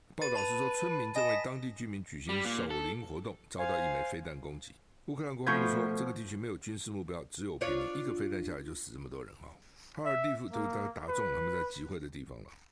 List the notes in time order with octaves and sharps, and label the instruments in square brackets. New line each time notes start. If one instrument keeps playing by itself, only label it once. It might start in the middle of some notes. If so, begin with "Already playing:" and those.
[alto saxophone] B4 [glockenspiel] A6 D#7
[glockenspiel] A5 B5 D#7
[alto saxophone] D#5 [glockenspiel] G#5 E7
[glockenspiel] B6
[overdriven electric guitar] G3
A#2
A4
[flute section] C5 F5 G#5
[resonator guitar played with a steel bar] B2 F3 [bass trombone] A3 [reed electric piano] C#6 G6 G#6
[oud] D4 F4 C#5
[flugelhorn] E5
A#3
B4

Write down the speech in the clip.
报道是说，村民正为当地居民举行守灵活动，遭到一枚飞弹攻击。乌克兰国防部说，这个地区没有军事目标，只有平民。一个飞弹下来就死这么多人哈。哈尔蒂夫都打打中他们在集会的地方了。